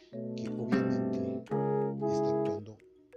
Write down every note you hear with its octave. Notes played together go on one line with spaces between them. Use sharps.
B2 A3
G2 G3 C4
C#2 C#3 G#4 A#4
E4 G#4